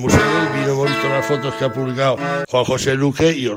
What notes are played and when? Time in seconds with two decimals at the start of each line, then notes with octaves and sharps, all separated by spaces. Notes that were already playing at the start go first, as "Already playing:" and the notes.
0.08 G#2 G#3 A4
0.83 A3 E4
2.17 C#3 E3